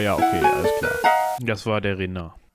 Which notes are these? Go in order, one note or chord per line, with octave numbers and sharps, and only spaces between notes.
E4 F#5
F#4 G#5
A4 D5
A#4 B4
D#5 F5 F#5 A#5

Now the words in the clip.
ja, okay, alles klar. Das war der Renner.